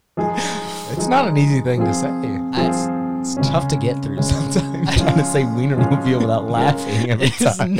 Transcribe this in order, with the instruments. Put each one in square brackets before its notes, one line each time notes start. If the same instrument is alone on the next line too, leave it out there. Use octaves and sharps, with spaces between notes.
[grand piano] F3 G#3 D#4 G#4
F3 G#3 D#4 G#4
F3 C4 F4 G#4
F3 C4 F4 G#4
C#3 G#3 C#4
C#3 G#3 C#4
F3 G#3 C#4 F4
F3 G#3 C#4 F4
G#3 C#4 F4 A#4